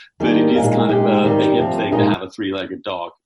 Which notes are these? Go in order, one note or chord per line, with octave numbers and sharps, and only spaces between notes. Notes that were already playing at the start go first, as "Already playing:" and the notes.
D#3 G3 A#3 D4 G#4
A#2 G#3 D#4 A#4 F5
A#2 G#3 D#4 G4
D#3 G3 C4 D#4 G4
C3 F3 C4
A#2 G#3 D#4 A#4 D#5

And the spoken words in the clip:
that it is kind of a, a hip thing to have a three-legged dog.